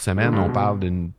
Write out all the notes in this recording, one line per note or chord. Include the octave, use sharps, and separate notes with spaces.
G#3
D3
G2
G#3
B2